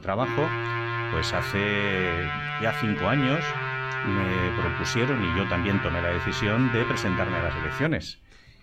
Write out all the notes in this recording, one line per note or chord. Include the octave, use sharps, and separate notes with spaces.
A#2
C3
D3
D3
C3
A#2
C3
A#2
C3
A#2
C3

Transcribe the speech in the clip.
trabajo, pues hace ya cinco años me propusieron y yo también tomé la decisión de presentarme a las elecciones.